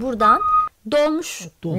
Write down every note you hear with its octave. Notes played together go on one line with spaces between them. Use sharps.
D#6
D#6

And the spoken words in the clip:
Buradan dolmuş, Dolmuş.